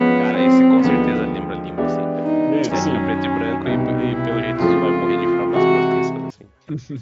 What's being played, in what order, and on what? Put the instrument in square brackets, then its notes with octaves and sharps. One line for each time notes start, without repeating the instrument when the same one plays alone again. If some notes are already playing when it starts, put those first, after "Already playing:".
Already playing: [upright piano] F3 G#3 C#4 [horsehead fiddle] B3
[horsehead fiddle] C4
[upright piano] D#2 D3 F3 G#3 [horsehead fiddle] B3
[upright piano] E3 G#3 B3 D4 G4
[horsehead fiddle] D#4
[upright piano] F#2 D#3 F#3 [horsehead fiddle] C#4
[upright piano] C2 B2 G3 [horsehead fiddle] D#4
[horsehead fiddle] E4
[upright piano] F2 C#3 F3 A3 [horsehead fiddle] F4
[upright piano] C3 E3 G#3 [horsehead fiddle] F#4